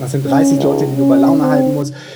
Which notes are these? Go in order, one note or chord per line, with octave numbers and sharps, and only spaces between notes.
C#4
C#2
C#4
C4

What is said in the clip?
Das sind 30 Leute, die du bei Laune halten musst,